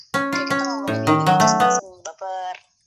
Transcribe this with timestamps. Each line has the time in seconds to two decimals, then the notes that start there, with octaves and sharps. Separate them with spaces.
0.14 C#4
0.32 F4
0.50 C#4
0.87 A2
1.07 D#3
1.26 F#3
1.40 A3
1.60 B3